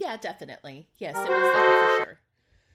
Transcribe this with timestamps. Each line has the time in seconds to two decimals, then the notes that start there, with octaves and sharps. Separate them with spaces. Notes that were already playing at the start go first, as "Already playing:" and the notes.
1.14 G3 A#4
1.28 F#4 C5
1.55 A4 D#5